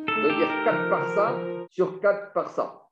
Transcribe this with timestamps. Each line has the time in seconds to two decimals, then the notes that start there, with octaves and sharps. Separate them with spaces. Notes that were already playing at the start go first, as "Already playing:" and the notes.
Already playing: D#4
0.08 A4
0.16 A3
0.30 G4
0.43 D#4
0.50 A#4
0.71 F3
0.99 F3
1.27 F3